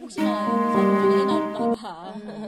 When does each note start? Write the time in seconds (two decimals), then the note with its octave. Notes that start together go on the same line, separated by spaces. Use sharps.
0.18 G#3 D#4
0.47 A#3
0.74 G3
1.03 G4
1.31 D#4
1.59 A#3